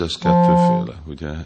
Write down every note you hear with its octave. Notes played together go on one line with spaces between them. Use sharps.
F3